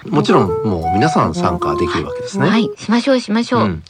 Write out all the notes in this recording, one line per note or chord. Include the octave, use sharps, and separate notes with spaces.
G#3
G4
A4
F#5
A#3
F3
F4
B4
G3
G#4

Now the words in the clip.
もちろんもう皆さん参加できるわけですね。はい。しましょうしましょう、うん。